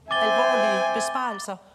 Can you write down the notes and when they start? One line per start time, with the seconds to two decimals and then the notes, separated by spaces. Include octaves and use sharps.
0.11 C4 C5 E5 G5 G#5 D6 A6 G7